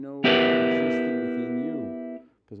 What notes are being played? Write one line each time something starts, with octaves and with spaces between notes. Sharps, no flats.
B3 E4 G4 A#4 B4